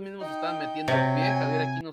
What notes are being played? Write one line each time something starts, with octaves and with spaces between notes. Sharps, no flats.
D#4 G5
C3 F#3
G#5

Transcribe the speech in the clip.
mismos estaban metiendo el pie, Javier aquí no